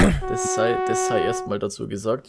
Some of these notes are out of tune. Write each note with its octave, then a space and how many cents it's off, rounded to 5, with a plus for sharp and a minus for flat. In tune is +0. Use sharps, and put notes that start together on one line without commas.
F#4 +5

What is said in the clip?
das sei, das sei erstmal dazu gesagt.